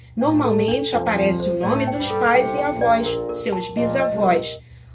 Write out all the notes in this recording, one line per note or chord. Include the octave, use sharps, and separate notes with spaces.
A2 A3 D4
A4
D4
F2 F3 D4
D4
C5
A2 A3 D5
G5
G2 G3
A4
C2 C3 G5
G5
A#1 A#2
D5
A#4
A#4
A5
A#1 A#2 D#5
D#5
C2 C3
A#4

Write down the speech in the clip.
normalmente aparece o nome dos pais e avós, seus bisavós.